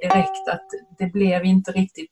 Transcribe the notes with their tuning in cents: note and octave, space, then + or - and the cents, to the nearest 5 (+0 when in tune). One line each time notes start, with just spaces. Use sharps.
G4 -35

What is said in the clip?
direkt att det blev inte riktigt